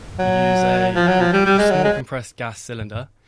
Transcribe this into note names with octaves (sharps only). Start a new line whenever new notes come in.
F#3
F3
F#3
F3
G3
G3
G#3
F#3
G#3